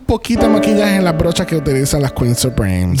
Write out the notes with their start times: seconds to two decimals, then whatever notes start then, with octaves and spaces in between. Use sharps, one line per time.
0.36 A3 D4 G4 C#5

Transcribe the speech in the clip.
poquito de maquillaje en las brochas que utilizan las Queen Supremes.